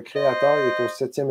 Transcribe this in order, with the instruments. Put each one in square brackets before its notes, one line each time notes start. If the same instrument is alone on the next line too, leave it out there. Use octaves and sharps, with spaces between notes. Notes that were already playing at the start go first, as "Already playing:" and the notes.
[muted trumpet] C5 [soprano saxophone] D#5